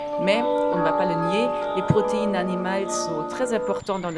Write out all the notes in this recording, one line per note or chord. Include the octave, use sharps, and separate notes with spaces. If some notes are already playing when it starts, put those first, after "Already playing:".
Already playing: D3
D5
D3 B4
A#4
D3 F#4 G#4
D3 G#4
G#3 A#4
B4
A#2 D5
D#5
F3 D#5
D5
D#5
D4 D#5
B3 F5